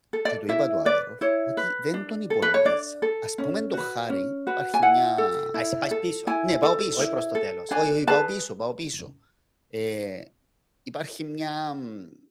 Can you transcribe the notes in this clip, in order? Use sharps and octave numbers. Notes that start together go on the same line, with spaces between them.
A4
D5
E4 E5
B4 D5
E4 C#5
B4
D4
A4
B4
C#5
D4 D5
A4
C#4
F#4 B4
C#4
F#4 B4
G#5
E4 F#5
A4
E4
A4
E4 G#5
A4
E4
A4
D4 G#5
G#4 B4 A5